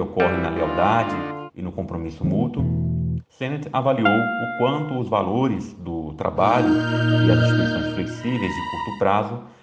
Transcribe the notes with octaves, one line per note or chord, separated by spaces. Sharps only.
E3 G3 C4 E4 F#4
D4 D#4 F4
D3
D#3 G#3 C4
E2 B2 E3 A3
F5
A#2 D#4 F6 G6
A#5 B5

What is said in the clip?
ocorre na lealdade e no compromisso mútuo, Sennett avaliou o quanto os valores do trabalho e as instituições flexíveis de curto prazo